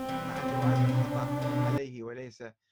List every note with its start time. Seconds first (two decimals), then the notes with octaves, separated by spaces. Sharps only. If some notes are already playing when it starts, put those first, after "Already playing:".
Already playing: C4
0.09 E3 G3
0.36 D3 F#3
0.48 B2
0.62 B2
0.76 B2
0.89 C3 D4
1.42 B2 D3